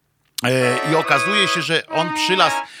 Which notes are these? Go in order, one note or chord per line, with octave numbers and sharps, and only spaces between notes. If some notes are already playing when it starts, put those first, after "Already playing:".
D#4 F#4 A4 C#5 D5 E5
E4 B4 C#5 D#6
D#4
C#4 D#4 E4 A#4 G#5 A#5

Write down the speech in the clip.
E, I okazuje się, że on przylasł